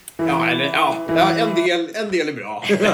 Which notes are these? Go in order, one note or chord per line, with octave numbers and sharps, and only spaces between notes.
E3
E3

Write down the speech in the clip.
Ja, eller ja, ja en, del, en del är bra.